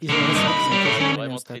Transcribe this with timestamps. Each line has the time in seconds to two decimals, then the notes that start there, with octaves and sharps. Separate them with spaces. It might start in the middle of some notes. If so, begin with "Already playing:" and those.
0.09 D3 A#3
0.35 G2 D#4
0.48 B5
0.71 G3
0.86 A4 C#5
1.00 C#4